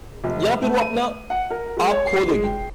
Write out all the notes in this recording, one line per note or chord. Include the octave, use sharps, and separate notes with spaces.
F1
A3
D#7
F#5
A#4
G#3
C#5
C7
G#3
G5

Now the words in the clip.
یا پھر وہ اپنا آپ کھو دے گی،